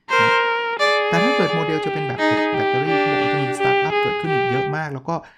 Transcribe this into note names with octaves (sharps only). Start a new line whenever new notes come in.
A#4 C5
G#4 D5
D5
G#4
G4
D#4 G#4
G4
D4 G4
G4
G#4
G4